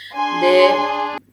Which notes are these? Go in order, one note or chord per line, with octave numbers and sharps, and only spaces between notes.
D4 G#4 G#5 C6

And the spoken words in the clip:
de